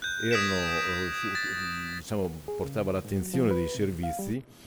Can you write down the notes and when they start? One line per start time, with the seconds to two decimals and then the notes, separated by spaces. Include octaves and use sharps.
0.02 F#6 G6
0.31 D#6 G#6 A#6 B6 D7 E7
1.35 A6
2.48 G#4
2.65 C#3
2.85 D2
3.05 G#2
3.19 F#3
3.34 F3
3.51 B4
3.75 C3
3.87 C2
4.03 F5
4.19 G3